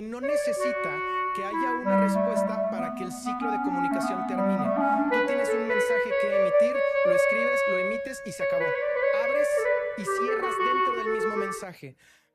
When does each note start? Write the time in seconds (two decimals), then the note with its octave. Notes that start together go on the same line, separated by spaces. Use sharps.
0.23 C#5
0.28 D5
0.59 F#4
1.52 E4
1.85 G3
2.15 A3
2.36 G3
2.47 A3
2.78 B3
3.25 B3
3.40 C#4
3.64 D4
3.72 C#4
3.91 A3
4.03 B3
4.34 G3
4.58 B3
4.65 A3
4.77 D4
4.81 C#4
4.96 D4
5.11 B4
5.28 C#5
5.48 A4
5.69 B4
5.89 B4
6.10 C#5
6.31 D5
6.53 D5
6.73 C#5
6.94 C#5
7.04 D5
7.12 C#5
8.40 C#5
8.52 C#5
8.60 B4
8.75 C#5
8.81 D5
8.95 B4
9.03 C#5
9.23 C#5
9.34 D5
9.58 A4
9.64 B4
10.07 G4
10.19 G4
10.27 A4
10.42 F#4
10.59 F#4
10.74 F#4
10.89 F#4
11.05 A4
11.20 A4
11.35 G4